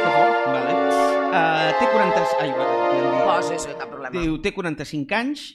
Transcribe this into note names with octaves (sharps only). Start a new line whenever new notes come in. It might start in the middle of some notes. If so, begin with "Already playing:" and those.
Already playing: F4 A#4 D5 F5 A5
C#4 F#4 A4 D5 F5
G#4 C5 E5 A5
D4 F4 A#4 D#5